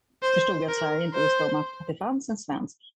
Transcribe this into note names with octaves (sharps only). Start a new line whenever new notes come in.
C5
A#4
C5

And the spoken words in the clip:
förstod att Sverige inte visste om att det fanns en svensk